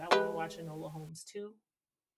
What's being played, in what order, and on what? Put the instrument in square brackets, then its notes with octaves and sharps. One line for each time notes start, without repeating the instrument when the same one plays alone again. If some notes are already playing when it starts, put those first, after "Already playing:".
[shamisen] G#3 G4 B4